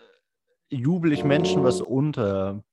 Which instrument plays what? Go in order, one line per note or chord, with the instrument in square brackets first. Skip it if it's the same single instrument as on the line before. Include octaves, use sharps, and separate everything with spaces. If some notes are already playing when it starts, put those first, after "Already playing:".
[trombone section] F#2 F#3 A3 D4 F4